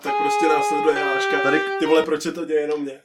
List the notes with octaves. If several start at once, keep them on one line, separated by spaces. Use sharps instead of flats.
G#4
G4
A#4